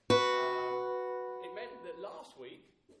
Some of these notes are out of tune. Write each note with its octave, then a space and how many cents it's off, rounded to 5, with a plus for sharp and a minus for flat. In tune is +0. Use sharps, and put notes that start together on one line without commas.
F#4 +0 B4 +0